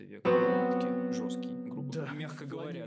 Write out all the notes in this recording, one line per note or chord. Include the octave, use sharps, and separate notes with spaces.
F#3 B3 C4 F#4